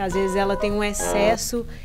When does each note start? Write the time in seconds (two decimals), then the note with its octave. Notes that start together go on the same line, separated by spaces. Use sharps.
0.12 B4 C5
0.60 D#5
0.99 F2 G#5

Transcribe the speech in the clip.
às vezes ela tem um excesso